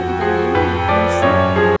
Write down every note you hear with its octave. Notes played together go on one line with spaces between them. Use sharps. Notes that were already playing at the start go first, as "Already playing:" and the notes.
Already playing: F2 F#4
F3 G#4
F2 B4
F3 D5
F#2 C#5
F3 G#4